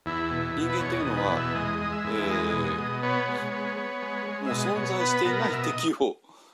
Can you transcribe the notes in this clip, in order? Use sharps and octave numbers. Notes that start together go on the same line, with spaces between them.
E2 E4
B2
B2
B4
E2 C#5
D#5
B2
B4
E2
E5
G#3 D#5
G#3
E5
E2
E5
G#3 D#5
B2
B2
B3 C#5
G#3
B3
B3
G#3
G#3
E5
B2 D#5
B2 C#5
B3 B4
B2 A#4
B2 E5
D#5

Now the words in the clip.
人間っていうのは、えー、もう存在していない敵を